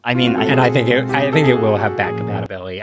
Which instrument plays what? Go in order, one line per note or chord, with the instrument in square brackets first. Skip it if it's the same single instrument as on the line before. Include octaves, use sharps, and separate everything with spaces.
[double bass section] B2 G#3 C4 [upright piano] F4
[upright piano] F#4
A4
G#4
G4
G#4
A4
G#4
F#4
F#4
[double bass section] A2 F3 A#3 C#4 [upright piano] G#4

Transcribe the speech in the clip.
I mean. I. and I think it, I think it will have back compatibility.